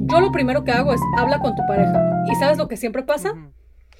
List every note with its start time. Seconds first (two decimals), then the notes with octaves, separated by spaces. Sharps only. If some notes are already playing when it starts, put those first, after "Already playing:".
Already playing: C#2 C3 D#3 G#3 C4
0.10 B5
0.19 A#5
0.71 D2 C#3 F3
0.91 C6
1.02 B5
1.13 A#5
1.24 A5
1.41 G5
1.59 F#5
1.77 C3 F3 G#3 C4 D#4 F5
1.94 E5
2.12 F5
2.29 A#5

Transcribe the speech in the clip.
Yo lo primero que hago es habla con tu pareja. ¿Y sabes lo que siempre pasa?